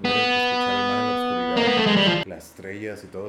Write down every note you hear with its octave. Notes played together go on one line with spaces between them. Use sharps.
B3
A#3
B3
A3
G#3
G3
F3